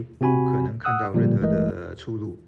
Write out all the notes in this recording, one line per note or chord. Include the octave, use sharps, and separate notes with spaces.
C3 C4 F#4 G#5 B5
F#5 D#6 E6 F#6
A#2 D3 F3 G3 A#3
G#1 E3 G#3 A3 A#4 D#5